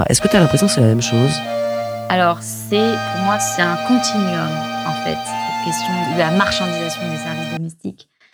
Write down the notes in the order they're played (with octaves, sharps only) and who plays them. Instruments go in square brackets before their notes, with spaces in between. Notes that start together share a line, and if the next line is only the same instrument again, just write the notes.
[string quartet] A#2 D#5 G5
D#5 G5
D5 F5
A2
D#5 G5
A#2 D#5 G5
D#5 G5
A#2 F5 A5
D#5 G5
A#2 D#5 G5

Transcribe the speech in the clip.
Est-ce que tu as l'impression que c'est la même chose? Alors c'est pour moi c'est un continuum en fait cette question de la marchandisation des services domestiques.